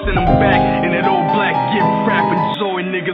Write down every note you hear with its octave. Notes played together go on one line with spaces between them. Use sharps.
F#5
C3 D#3 G#3 C4 F5 G5
F#5 G#5
G5 A5
G5 A5
G#5 A#5
C3 E3 G#3 A5 B5
B5
G#5 A#5
A5 B5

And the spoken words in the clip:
Send them back in that old black gift rapping joy Niggas.